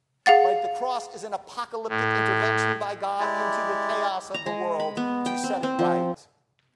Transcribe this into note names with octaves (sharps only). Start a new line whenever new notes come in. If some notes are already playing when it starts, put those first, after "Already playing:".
G#4 F5 F#5 A6
A2
G#3 E4 G4 D5
A#5
G#3
B5
B3
G5
C4
C4
F3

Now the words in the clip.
Right? The cross is an apocalyptic intervention by God into the chaos of the world to set it right.